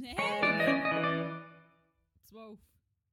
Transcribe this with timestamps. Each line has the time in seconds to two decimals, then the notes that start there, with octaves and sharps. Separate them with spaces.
0.18 G#3 C#5
0.42 E3 D5
0.60 D#5
0.67 C#4 D5
0.85 D#5
0.91 E3
1.04 D5